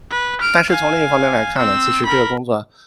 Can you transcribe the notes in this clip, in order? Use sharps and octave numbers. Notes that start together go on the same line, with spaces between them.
B4
F6 D7
F5 G#5
C4 E6
A#4 B5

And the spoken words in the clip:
但是从另一方面来看呢，其实这个工作，